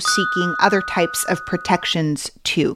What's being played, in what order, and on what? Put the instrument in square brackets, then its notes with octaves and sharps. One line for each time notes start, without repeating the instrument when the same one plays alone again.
[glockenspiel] D#6 F#6